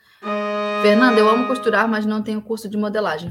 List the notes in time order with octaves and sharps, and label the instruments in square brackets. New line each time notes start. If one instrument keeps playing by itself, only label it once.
[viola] G#3 D#5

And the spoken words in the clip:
Fernanda, eu amo costurar, mas não tenho curso de modelagem.